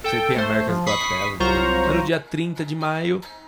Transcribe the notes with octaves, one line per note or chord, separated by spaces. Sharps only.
A4 G5
A3 C5
F3
B5 C#6 D#6 B6 C7
C2 F#3 F4 C5 A#5 C#6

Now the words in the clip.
Você tem America's Got Talent também. Mas no dia 30 de maio,